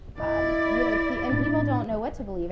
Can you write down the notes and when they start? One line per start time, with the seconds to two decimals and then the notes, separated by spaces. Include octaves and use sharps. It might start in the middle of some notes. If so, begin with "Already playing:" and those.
0.20 E4 D5 D#5
1.30 A2 D4 A6